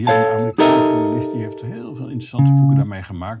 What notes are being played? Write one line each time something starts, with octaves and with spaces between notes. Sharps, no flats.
A4 C5 C#5 F5 A5
D#4 G4 A4 A#4 D#5 E5
C#3